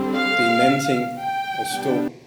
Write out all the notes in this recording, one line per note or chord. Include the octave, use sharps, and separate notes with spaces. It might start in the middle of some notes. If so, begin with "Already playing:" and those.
Already playing: D3 G3 C4
F5
G5
G3 B3 D4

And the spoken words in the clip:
det er en anden ting at stå